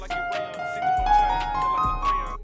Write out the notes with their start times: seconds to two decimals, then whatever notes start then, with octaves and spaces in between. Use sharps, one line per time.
0.10 F5
0.35 D#5
0.59 F5
0.82 F#5
1.06 G#5
1.29 A#5
1.55 C6
1.78 D#6
2.02 C#6